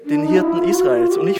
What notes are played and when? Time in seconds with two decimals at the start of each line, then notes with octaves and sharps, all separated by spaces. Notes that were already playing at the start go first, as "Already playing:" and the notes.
0.05 D4
0.23 D#4
0.36 F4
0.40 E4
0.58 F4
0.69 F4
0.75 F#4
0.93 F4
1.11 G4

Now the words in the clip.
den Hirten Israels. Und ich